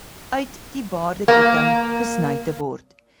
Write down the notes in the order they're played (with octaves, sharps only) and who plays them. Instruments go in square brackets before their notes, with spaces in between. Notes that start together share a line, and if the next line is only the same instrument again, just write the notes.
[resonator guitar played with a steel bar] A#3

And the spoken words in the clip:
uit die waardeketting gesny te word.